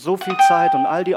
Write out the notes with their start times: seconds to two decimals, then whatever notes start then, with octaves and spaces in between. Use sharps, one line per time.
0.21 F#5
0.30 D#6
0.39 G5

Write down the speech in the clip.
so viel Zeit und all die